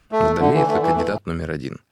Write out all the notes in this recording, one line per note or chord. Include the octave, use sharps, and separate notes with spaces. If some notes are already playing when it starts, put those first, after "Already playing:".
A3
D3
E3
A3
E3
A3